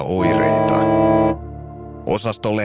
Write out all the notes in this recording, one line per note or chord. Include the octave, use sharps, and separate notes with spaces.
A2 D#3 E4